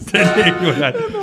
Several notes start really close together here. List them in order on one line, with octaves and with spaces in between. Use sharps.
F#4 D#5 A4 F4 F#5